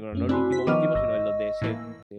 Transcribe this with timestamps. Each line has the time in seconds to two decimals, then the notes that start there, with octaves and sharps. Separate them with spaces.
0.13 F#2 A3 C#4
0.29 C4 D4 E4 F#4 G#5 B5 C6
0.52 C5 B6
0.67 D#3 F3 B3 D#5 C#6 D6 F6
0.95 G1 E6 A#6
1.62 A2 E3 A#3